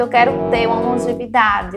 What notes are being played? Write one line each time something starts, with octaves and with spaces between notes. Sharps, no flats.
F#2 E3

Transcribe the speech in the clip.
eu quero ter uma longevidade,